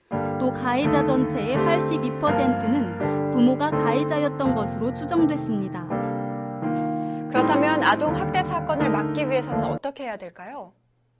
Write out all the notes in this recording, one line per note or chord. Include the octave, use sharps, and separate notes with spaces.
G2 D3 G3 A#3
D#2 D3 A3 D#4 A4
D3 A3 C4 G4
G2 F3 A#3 F4 A#4
D3 G3 D4 G4
D3 A3 C4 D#4 A4
F2 C3 F3 A#3
C3 D#3 A3
C3 G3 A#3 D4 A4
D#3 A#3 F4
A2 G3 C4 D#4
D#2 D3 G3
D3 A3 D#4 A#4
D#2 D3 F3 A#3 D4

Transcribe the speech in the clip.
또 가해자 전체의 82%는 부모가 가해자였던 것으로 추정됐습니다. 그렇다면 아동 학대 사건을 막기 위해서는 어떻게 해야 될까요?